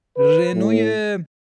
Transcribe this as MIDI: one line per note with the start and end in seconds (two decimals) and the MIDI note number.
0.18 0.48 71
0.55 0.90 45